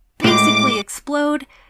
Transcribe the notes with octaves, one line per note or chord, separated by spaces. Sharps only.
A2 G#3 D6